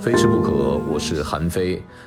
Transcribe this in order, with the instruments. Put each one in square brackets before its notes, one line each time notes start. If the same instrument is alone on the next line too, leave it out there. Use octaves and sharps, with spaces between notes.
[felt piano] D#1 G#2 F4 G4 A#4 A6